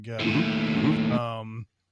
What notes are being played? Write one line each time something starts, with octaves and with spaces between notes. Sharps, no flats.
D#2 A2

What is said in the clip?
get. Mhm, mhm. Um,